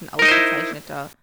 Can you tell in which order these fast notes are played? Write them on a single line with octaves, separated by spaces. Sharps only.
A#4 D#4 D#5 C5 E4